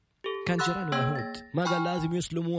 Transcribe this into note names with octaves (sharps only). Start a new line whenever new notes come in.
G4 A4
F#5 B5 C6 E6 F#6 A6
A#3 G#4 C#5 G5 E6 G#6
A6 A#6
G5 G#5 B5 C#6 F6